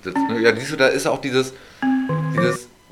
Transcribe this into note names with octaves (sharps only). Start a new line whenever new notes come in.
C#4
C4
D#3
F3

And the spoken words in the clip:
sitzt. Ne? Ja, siehst du, da ist auch dieses, dieses